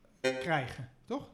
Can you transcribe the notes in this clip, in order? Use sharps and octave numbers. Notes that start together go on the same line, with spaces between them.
C3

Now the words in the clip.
krijgen, toch?